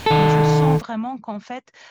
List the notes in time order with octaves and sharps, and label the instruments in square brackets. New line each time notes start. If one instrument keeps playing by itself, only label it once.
[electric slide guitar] D#3 A4